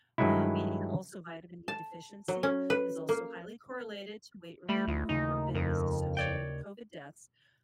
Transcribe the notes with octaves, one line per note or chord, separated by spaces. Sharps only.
G2 D#3 F#3 G#3 D#4 E4
A5
F#3
C#4
B4
A#3
G3 A3 B5
D2 E4 F4 D#5
D#2 C#3 D#4
F2 A#4 D#5 A#5
C#5 D5 G5